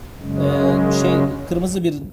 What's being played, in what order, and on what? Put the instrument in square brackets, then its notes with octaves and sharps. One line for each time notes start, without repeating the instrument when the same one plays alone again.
[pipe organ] F#2 C#3 G#3